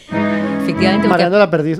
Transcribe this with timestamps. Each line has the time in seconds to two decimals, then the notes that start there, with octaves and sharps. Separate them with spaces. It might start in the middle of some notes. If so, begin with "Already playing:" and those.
0.11 G#2 E3 G#3 D#4
0.42 C#4
0.74 F#2 C#3 G#3 E4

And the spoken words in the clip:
Efectivamente, porque- Marcando la perdiz.